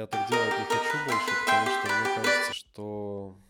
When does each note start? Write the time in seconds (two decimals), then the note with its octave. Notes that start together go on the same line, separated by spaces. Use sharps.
0.13 G4
0.32 A#4 D#5
0.51 G4
0.70 A#4 D#5
0.90 B4
1.08 E5 G5 C6
1.28 B4
1.47 E5 G5 C6
1.66 G4
1.86 B4 D5
2.05 G4
2.24 B4 D5